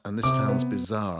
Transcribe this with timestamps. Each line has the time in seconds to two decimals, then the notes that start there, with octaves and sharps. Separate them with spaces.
0.23 C3 D6
0.48 B3